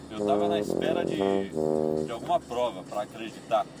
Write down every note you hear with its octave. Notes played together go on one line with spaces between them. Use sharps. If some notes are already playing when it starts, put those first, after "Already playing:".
G#2
F1
G2
D#2